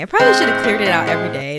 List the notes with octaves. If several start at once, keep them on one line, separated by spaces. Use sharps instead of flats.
G#3 C4
A2
A2
A2
G#3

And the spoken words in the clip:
I probably should have cleared it out every day.